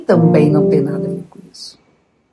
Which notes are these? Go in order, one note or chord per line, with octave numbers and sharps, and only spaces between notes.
A#2 F3 A#3
F2 C3 G3
F2 D3 G3